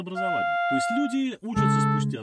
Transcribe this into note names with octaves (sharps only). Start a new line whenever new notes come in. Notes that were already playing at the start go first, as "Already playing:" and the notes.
F5
C#3 G#3 A4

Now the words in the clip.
образованием. То есть люди учатся спустя